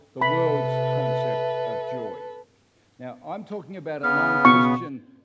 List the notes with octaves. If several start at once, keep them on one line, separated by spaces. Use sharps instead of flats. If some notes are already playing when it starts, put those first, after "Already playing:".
C3 A4 B4 E5 B5
C#3 B3 F6
B2 C#6